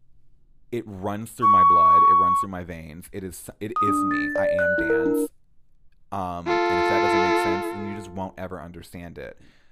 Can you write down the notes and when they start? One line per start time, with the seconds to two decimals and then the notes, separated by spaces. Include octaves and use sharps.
1.42 C#6
3.76 D#6
3.88 D4
4.11 A6
4.36 D5
4.59 F#6
4.78 E4
4.90 A#4
5.06 D4
6.46 F4 A4